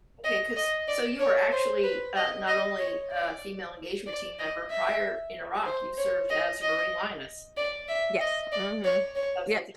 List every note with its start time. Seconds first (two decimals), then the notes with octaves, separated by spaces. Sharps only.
0.24 D#5
0.56 D#5
0.88 D5
1.20 C#5
1.52 C5
1.84 B4
2.16 D#5
2.48 D#5
2.79 C#5
3.12 D5
4.06 D5
4.39 D#5
4.70 E5
5.66 C5
5.98 C#5
6.30 D#5
6.62 D#5
7.57 D5
7.89 E5
8.20 D#5
8.52 D5
8.84 C#5
9.16 C#5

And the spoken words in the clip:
Okay, because so you were actually uh, not only a female engagement team member prior in Iraq, you served as a Marine Lioness. Yes. Mm-hmm. Yeah,